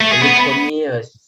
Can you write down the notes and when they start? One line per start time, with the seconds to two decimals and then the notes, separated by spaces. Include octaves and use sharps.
0.01 A3
0.11 G#4
0.22 B3